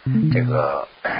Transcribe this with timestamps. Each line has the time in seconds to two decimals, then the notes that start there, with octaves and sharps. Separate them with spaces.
0.06 C3
0.15 A3
0.23 D#3
0.31 B2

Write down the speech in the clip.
这个